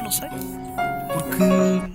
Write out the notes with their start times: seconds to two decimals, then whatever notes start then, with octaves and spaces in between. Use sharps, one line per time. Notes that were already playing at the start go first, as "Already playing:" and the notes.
Already playing: C#2 F#5
0.31 C3 F#3
0.78 C#2 F5
1.09 C#5
1.25 C3 F#3
1.40 D#5
1.50 C#5
1.59 D#5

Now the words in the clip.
não sei. Porque.